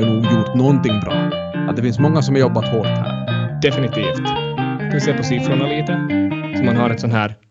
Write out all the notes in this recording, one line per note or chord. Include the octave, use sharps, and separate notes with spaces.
C2 D5
C3 F3 C5
C2
C3 F3
F2 D#5
D3 F3 D5
F2 D5
D3 F3
C2
A#2 F3
C2
A#2 F3
C2 D5
A#2 F3 D5
C2 D#5
A#2 F3 D#5
D2
C3 D#3 D5
D2 D5
C5
C3 D#3
G#4
D2 A#4
C3 D#3 G4
D2 G#3
G3
C3 D#3 G#3
A#3
D2 C4
C4
D3 F3
D#4
D2 F4
D3 F3
G2 D4
D#3 D#4
D#4
G2 D4
G3
D#3 G#3
A#3
C2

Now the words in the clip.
ju nog gjort någonting bra. Att det finns många som har jobbat hårt här. Definitivt. Ska vi se på siffrorna lite? Så man har ett sån här